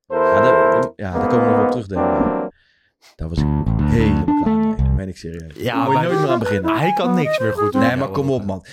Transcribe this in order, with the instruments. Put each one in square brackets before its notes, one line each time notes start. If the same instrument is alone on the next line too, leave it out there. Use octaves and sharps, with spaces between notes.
[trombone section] E2 E4 A4 A#4 C5
C#2 G#2 A#3 B3
E3 F#3 G3 A#3 C4 D4
[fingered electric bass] D2
A1
D2
D2
D4
A3
C2
[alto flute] C#4
A#5
G4
F4
B4
E4
G#5
B3
D#5
C5
G#4
C4